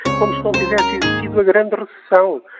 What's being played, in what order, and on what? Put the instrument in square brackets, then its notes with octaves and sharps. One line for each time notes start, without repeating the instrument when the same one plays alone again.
[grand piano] C#2 C#3 G#3 C4 [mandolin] C#5
[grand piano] C#2 C#3 F#3 [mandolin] C5
[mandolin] A#4
[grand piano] G#2 D#3 A#3 D#4 [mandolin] G#4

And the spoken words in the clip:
como se não tivesse existido a grande recessão.